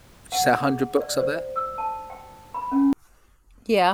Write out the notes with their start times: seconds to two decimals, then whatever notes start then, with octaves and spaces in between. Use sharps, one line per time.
0.32 F#5
0.65 G#4
1.01 D5
1.19 C5
1.56 E6
1.78 A5
2.10 G5
2.54 B5
2.72 C#4